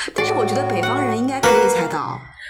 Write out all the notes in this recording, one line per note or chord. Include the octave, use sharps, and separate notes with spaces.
A2 F#4 D5
F#5
A#3 F#4 B4 F5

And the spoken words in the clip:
但是我觉得北方人应该可以猜到，